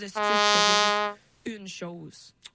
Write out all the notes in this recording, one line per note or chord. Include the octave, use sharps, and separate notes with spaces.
G#3